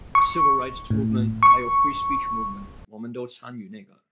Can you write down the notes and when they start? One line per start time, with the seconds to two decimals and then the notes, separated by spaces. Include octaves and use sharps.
0.15 C#6
0.90 A2
1.43 C#6